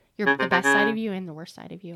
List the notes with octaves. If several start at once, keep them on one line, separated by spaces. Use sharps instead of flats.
C#3
C3
C3
C#3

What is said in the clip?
your the best side of you and the worst side of you.